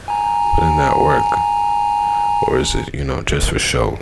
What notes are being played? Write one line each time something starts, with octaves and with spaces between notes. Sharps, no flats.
G#5 A#5